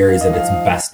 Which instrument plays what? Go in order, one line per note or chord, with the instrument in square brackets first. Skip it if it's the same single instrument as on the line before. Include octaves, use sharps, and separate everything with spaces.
[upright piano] D#4 [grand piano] F5
[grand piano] D#5
[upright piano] F3 [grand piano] F5
[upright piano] F3